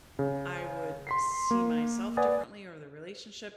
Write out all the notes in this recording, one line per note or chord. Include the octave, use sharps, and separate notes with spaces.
C#3
C6 B6 C7
A#3
B4 D5 F#5 G#5 D#6 A6